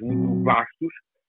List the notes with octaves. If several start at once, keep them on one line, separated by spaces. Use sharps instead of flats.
A#2 F#3 C4 F#4